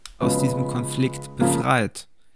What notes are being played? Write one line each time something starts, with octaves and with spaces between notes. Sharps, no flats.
C#3 F3 G#3 B3 F#4
C#3 F3 A#3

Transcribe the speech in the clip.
aus diesem Konflikt befreit.